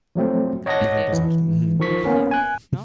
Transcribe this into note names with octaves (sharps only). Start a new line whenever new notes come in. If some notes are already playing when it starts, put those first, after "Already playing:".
F3 F#3 A3 C4
C#5 D#5 F#5 A5 A#6
E3
D#3 F3 C#6 B6
A#3 B3 C#4 A#4
G#5 F#6